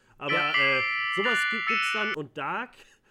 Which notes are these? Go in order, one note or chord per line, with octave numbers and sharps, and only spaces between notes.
E6 A6 B6 D7 F#7 G7
D6 B6 C7 F#7
F#6 A6 A#6 F7
E6 A6 C#7 D#7 E7